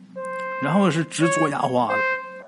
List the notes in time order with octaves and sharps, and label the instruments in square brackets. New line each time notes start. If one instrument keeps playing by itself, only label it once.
[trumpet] C5
C#5
C5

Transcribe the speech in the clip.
然后是直嘬牙花子。